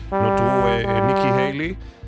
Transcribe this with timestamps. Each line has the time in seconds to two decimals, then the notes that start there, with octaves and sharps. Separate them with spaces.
0.13 G3
0.84 G3